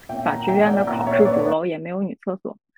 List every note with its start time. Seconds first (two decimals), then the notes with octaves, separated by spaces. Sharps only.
0.09 A#2 A#3 C#4 E5 G5
0.29 F#5 A#5
0.48 E5 G5
0.67 D5 F#5
0.87 A#2 A#3 C#4 F#5 A#5
1.07 C#5 E5
1.17 C#5
1.25 B4 D5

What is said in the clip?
法学院的考试主楼也没有女厕所。